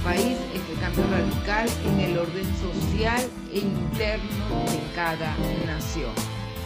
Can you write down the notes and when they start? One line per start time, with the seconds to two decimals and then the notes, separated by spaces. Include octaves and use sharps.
0.08 G3 C4 F4
0.97 C2 A#2 G3
1.85 D#2 D3 G3 A#3
2.73 D#2 D#3 G3
3.61 D#2 D3 A3
4.49 C3 D#3 A#3 D4 F4
5.38 D#3 G3 C4